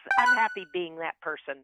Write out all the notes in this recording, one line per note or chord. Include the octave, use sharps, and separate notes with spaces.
G5
B5
F#6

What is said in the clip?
I'm happy being that person.